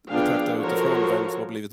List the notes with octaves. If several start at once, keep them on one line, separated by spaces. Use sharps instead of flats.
F3 B3 D4 G#4 F5 G5
F3 F#4 A4 A#4 C5 C#5